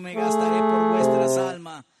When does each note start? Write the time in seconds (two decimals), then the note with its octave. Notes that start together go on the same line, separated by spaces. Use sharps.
0.15 A3 G#4
1.00 C3